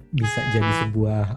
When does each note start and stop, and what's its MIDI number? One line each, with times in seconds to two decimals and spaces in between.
0.23 0.56 68
0.60 0.83 52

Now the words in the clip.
bisa jadi sebuah